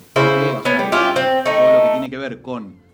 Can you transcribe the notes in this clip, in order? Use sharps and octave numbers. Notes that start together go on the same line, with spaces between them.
C#3 E4 C5
B3 C#4
G3
C#4 E4 F4 G4
C4
A3 D#4